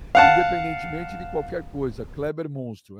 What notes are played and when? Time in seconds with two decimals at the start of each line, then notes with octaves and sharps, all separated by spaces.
0.15 F5 F#5 A5